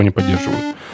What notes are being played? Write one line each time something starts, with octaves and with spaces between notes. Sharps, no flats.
C4
C#4
D4